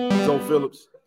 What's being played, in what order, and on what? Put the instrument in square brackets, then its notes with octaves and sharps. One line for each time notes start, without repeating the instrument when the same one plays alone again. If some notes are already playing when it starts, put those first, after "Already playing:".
Already playing: [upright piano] B3
[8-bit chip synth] G3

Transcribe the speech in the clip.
Zoe Phillips.